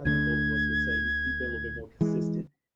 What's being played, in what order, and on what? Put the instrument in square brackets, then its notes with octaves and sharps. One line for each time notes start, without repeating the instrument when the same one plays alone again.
[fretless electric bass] D2 D3 A3 [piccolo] G#6
[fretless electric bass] E3 G#3